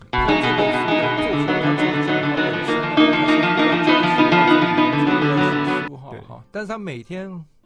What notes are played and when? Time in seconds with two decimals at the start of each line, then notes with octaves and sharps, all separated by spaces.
0.13 B2
0.28 G#3 D#4
0.43 B2
0.58 G#3 D#4
0.73 B2
0.88 G#3 D#4
1.03 B2
1.17 G#3 D#4
1.33 D3
1.48 F#3 B3 D#4
1.63 D3
1.78 F#3 B3 D#4
1.93 D3
2.07 F#3 B3 D#4
2.23 D3
2.37 F#3 B3 D#4
2.53 F3
2.68 A#3 D#4
2.83 F3
2.97 A#3 D#4
3.13 F3
3.28 A#3 D#4
3.43 F3
3.57 A#3 D#4
3.72 F3
3.87 B3 D#4
4.03 F3
4.18 B3 D#4
4.32 F3
4.47 B3 D#4
4.62 F3
4.77 B3 D#4
4.93 D3
5.07 F#3 B3
5.22 D3
5.37 F#3 B3
5.52 D3
5.67 F#3 B3